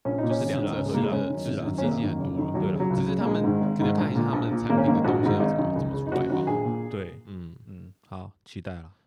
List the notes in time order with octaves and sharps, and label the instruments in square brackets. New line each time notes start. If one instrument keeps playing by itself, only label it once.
[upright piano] A#1 C#4
A#2 D#4
C#4
G#1
G#2 D#3
C#2 C#4
G#3
C#3 A#3
G#3
F#1 C#4
F#2 D#3
G#1
F#2 D#3
C#4
G#1 A#3
F#2 D#3
F#1
F#2 D#3
D#2 F#3
C#3
F#3
C#2
C#3
A#3
A#1 G#3
G#2 D#3
G#1
G#2 D#3
A#1
A#2
A#1
A#2
G#1 A#3
C#4
G#2 D#3 A#3
A#1 F#4
G#2 D#3
G#1 D#4
F#2 D#3
C#2
C#3
D#4
F#1 F#4
F#2 D#3 F#4
A#1 G#4
A#2